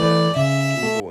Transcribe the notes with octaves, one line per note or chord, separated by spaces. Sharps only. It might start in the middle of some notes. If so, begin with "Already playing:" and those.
Already playing: E3 A3 D5
C#3 E5
A3